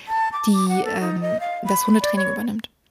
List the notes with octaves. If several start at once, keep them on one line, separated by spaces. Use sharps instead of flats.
A5
D6
D6
F#5
A4
D#4
D#5
F5
B5
D5
C#5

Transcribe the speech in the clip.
die ähm, das Hundetraining übernimmt,